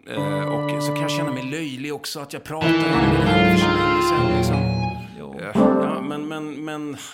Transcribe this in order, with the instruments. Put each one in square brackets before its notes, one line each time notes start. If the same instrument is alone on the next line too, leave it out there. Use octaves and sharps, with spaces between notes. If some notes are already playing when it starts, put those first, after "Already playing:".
[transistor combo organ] D3 D4 B5
[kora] D#3 E4 [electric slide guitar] E3 [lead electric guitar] A5
[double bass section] C#2 G#2 [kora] A#3 F#4
[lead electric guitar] F#3 [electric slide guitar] F4 [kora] A4
[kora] D#4 [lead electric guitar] G5 C6
[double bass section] E2 A#2 F#3
[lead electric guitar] G#5
[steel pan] G3 A3 C4 D4